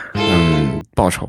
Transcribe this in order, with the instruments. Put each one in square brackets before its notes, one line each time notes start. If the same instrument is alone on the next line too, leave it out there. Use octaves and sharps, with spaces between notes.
[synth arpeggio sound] G#2 [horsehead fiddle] E4 [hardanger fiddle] F4 A4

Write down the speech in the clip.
嗯报酬。